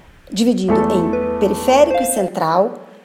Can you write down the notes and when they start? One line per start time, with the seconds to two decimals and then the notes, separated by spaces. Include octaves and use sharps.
0.68 E2 A3 A4
1.13 B4
1.90 C5 F5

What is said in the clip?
dividido em periférico e central